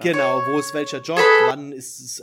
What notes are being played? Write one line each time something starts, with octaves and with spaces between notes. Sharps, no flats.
C#5
G#4 A4 B4 B5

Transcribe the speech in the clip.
Genau, wo ist welcher Job? Wann ist es?